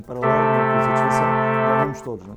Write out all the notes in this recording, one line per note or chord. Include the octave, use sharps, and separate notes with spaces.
C3 A3 G4 A4 E5